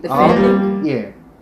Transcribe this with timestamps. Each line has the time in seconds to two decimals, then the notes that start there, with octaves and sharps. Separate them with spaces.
0.14 B3
0.22 F3
0.29 A#3
0.36 G3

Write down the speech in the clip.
The Uh-huh. fan thing? Yeah.